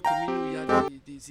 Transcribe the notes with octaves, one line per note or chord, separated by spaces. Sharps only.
F5 G5 A#5
C4 G4
F2 G#3 C4 G4 A4 G5